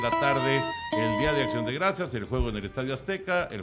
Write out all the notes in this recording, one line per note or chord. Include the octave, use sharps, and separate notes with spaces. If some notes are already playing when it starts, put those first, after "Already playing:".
Already playing: B5
E4
A#5
D#4 B5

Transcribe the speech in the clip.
la tarde, el Día de Acción de Gracias, el juego en el Estadio Azteca, el